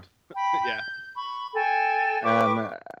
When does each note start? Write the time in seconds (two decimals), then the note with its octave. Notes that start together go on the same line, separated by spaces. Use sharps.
0.36 G5 B5
0.64 G6
1.15 B5 C#6
1.54 A4 G5 G#5
2.24 B4 G5 C#6 D6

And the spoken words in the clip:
shield. Yeah, and uh,